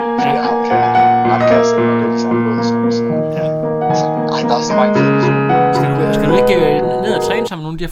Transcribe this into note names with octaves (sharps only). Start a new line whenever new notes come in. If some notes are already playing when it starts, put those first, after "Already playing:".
Already playing: A#3 G#5
A#3 F#5
A#3 G#5
A#2 F#5
G#5
A#2 F#5
A#2
D#5
A#3 E5
A#2
A#2
A#2
A#3
A#3
D#3
D#3
A#3
F#5
D#3 G#5
A#3
A#3
G#3
C#3
C#3
E3 F#5
C#3
G#3
B2 B4
F#3
B2
B2 A#4
G#4
A#4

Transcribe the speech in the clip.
Fordi ja. ham, kan, ham kan jeg sætte mig lidt i samme båd som, så, ja. så ej, der er så mange fede personer. Skal du, skal du ikke øh, ned og træne sammen med nogle af de her